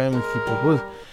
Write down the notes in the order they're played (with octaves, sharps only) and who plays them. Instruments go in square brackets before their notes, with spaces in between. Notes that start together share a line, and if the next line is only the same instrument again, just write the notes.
[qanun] G#3 [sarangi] A#4
[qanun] G3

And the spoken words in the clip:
même, ce qu'ils proposent.